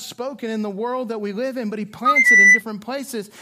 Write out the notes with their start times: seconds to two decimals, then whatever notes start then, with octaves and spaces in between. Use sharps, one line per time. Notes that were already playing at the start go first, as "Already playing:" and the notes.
2.05 D#6
2.15 C7
2.25 B6